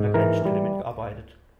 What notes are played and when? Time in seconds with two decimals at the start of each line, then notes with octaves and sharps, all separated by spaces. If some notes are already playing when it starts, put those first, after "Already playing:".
Already playing: G#2
0.14 E3 A#4
0.45 G3